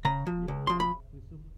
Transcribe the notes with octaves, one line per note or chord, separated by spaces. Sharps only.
C#3 A#5
F3
C#2
F3 C6
B5